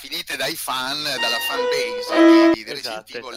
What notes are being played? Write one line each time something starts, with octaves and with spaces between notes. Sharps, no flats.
A#5
B4
E4 D#5